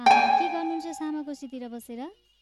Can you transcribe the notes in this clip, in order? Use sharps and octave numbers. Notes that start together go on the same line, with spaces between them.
G5 G#5